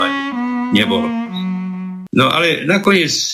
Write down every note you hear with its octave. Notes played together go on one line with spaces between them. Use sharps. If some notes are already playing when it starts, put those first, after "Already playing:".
Already playing: C#4
B3
A#3
F#3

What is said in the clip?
ani nebol. No ale nakoniec